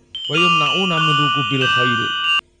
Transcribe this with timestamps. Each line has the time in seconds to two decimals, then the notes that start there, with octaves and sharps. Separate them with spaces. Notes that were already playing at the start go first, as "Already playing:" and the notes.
0.15 G7
0.25 F#7
0.34 D6 F6 D#7 F7
0.66 E7 F#7
0.97 C#6 F#6 F7 G7
1.51 G7
1.61 D6 G6 E7 F#7
2.24 F7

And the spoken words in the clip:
wa yumnauna min rukubil khail.